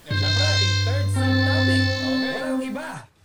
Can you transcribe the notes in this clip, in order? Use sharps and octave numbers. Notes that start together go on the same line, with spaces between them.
G2 C5
C4 A4